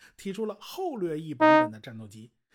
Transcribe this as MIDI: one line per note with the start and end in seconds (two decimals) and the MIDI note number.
1.41 1.62 63